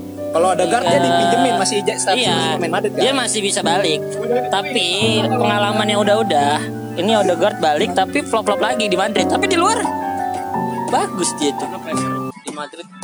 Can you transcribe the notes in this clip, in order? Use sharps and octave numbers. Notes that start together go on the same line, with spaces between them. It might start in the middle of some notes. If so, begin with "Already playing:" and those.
Already playing: G2 F#3 C4
D5
D#5
F#5
C3 F#3 C4 A5
G5
F#5
C3 F#3 A3 C4
D#5
D3 G3 D4 D5
D#5
D#5
F#5
A#2 A3 D#4
G5
G5
A#2 A3 D4
F#5
F#2 F#3 C4
C5
D#5
D5
F#2 F#3 C4 D#4 F#5
A5
G5
F#5
G5
C3 F#3 A#3 A5
A#5
D6
A#5
G5
A5
C3 G3 C4 D6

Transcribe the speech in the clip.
Kalau Odegaard dia Liga- dipinjemin masih statusnya iya, masih pemain Madrid kan? Dia masih bisa balik. Tapi pengalaman yang udah-udah, ini Odegaard balik tapi flop-flop lagi di Madrid. Tapi di luar bagus dia itu. Karena pressure di Madrid